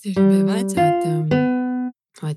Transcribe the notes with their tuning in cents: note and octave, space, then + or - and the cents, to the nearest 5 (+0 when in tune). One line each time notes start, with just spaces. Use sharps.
G3 -15
F4 -5
B3 +25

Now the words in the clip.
tieši gribēju vaicāt, um, vai